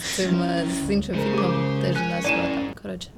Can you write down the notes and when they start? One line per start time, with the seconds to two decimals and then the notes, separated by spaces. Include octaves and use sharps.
0.25 C#4 E4
0.81 D2
1.15 C#3 G#3 A#4 C5
1.33 G4 D6
1.96 C#4 G#5 F#6
2.24 G#2 C#4 E4 D5 D#7 E7